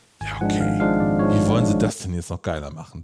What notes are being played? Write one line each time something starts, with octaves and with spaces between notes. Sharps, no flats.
G#1 G#5
G#2 F3 G#3 D4 F#5
G#1 F5
G#2 F3 G#3 D4 F5
G#1 D5
G#2 F3 G#3 D4 C#5
G#1
G#2 F3 G#3 D4